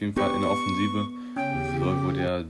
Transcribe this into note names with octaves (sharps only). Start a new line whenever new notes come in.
B3 D4 G4 B4 C#6
C#3 C#4 G4 G5
D6